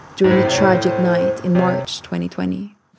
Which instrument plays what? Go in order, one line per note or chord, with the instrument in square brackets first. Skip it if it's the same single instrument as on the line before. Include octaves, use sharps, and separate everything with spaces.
[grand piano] G#2
[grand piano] A2 [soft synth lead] C5
[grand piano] C3
[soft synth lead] C#5
[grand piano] A2
[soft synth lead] C5
[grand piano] C3 [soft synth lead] C#5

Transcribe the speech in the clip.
during a tragic night in March 2020.